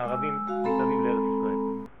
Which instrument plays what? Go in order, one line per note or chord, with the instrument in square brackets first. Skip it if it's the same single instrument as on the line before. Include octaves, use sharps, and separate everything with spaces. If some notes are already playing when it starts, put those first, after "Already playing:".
[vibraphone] G#3 E6
G#3 F#4 F5
G#3 C4 A4 A#5 B5